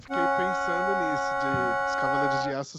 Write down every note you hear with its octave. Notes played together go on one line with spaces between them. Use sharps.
C#4 F#5